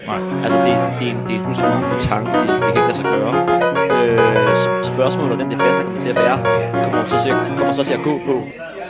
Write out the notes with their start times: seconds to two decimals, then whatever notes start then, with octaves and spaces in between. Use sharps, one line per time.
0.12 F#3
0.31 C#3
0.49 F#3 C#4 F4
0.69 B2
0.87 B2
1.06 F#3
1.25 F#3
1.44 B2
1.58 F4
1.63 F#3 B3 D#4
1.81 B2 C#4
1.91 B3
2.00 B2
2.20 F#3
2.26 F4
2.34 B3 D#4
2.39 F#3
2.47 D#4 F#4
2.58 B2 A#4 C#5
2.76 F3 G#4 B4
2.95 C#3
3.04 F#4 A#4
3.15 C#3
3.32 F3 F4 G#4
3.48 F4 G#4
3.53 F3
3.61 B4 D#5
3.71 C#3 A#4 C#5
3.89 F#3 G#4 B4
4.08 B2
4.18 G#4 B4
4.27 B2
4.36 B4
4.46 F#3 A#4 C#5
4.66 F#3
4.84 B2
5.04 F#3
5.22 C#3
5.41 C#3
5.59 F#3 A#4 C#5
5.79 F#3
5.98 C#3
6.16 F#3 B4 D#5
6.35 A#2
6.45 A#4 C#5
6.54 A#2
6.73 F#3 C#4 F4
6.92 F#3 D#4 F#4
7.11 A#2 F4 G#4
7.30 F3 D#4 F#4
7.48 C#3
7.58 C#4 F4
7.67 C#3
7.87 F3
8.05 F3
8.24 C#3